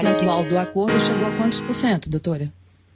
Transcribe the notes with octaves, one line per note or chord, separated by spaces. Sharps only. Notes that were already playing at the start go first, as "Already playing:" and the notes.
D#4 G#4 C#5 D#5
B2 D#3 G#3 A#4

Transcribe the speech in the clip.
O percentual do acordo chegou a quantos por cento, doutora?